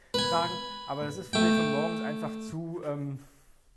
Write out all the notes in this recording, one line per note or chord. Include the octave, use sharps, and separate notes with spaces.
B4 G#5
A3 G5